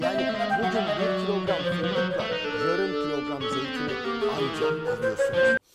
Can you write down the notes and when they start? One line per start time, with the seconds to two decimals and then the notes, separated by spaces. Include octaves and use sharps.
0.02 C4 D#5
0.14 E5
0.18 C4
0.26 E5
0.29 A3
0.34 G#3 F5
0.50 G5
0.63 F#3 F#5
0.74 G3 E5
0.87 G#3 D#5
0.99 F#3 D5
1.47 E3 C#5
1.59 F3
1.64 C5
1.72 F3
1.80 B4
1.83 F3
1.91 G3
1.95 F#3 C5
2.11 C#5
2.20 A3
2.28 B4
2.32 D#4
2.43 D4 A4
2.52 A#4
2.59 A4
2.92 A4
3.41 C#4 A4
3.52 C#4
3.64 C4
3.76 B3
3.88 B3 G4
4.04 A#3 G4
4.21 A3 G#4
4.37 E3 G#4
4.54 D#3
4.61 A#4
4.85 B4
5.02 C5
5.18 C#5
5.33 F3 C5
5.42 A#3